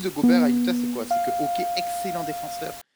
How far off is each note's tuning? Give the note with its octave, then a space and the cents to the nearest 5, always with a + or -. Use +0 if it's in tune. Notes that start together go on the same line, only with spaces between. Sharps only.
B3 -25
F5 +0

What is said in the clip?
de Gobert à Utah, c'est quoi? C'est que, ok, excellent défenseur,